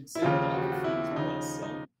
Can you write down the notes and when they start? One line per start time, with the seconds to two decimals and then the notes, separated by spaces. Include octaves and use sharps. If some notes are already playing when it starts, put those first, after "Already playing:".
0.15 E4
0.22 D#2 C#3 F3 F4
0.54 F#4
0.62 G4
0.72 F#4
0.84 E4
1.11 D4
1.16 D#2 C#3 F3 D#4
1.62 D#4